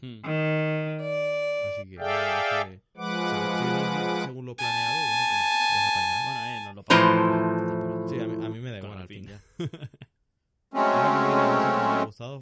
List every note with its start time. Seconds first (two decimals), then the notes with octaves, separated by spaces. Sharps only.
0.24 D#3
1.01 D5
1.99 G#4 A4 D5 E5 F5 G5
2.97 F3 G#3 B4 F#5 D6
4.59 G#5 A5
6.90 A2 E3 F3 C5 A#5
10.74 F#3 G#3 A3 C4 C#4